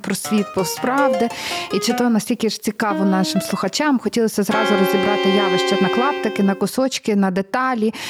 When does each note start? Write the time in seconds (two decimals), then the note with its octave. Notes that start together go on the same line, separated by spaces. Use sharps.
0.24 D3
0.38 D#5
0.58 A#4
0.77 D#3
0.98 C4
1.13 F4
1.30 A5
1.51 F4
1.70 G#4
1.90 B3
2.90 D#4
3.36 E5
4.51 C#4 F#4 G4 C5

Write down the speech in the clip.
про світ постправди. І чи то настільки ж цікаво нашим слухачам, хотілося зразу розібрати явища на клаптики, на кусочки, на деталі,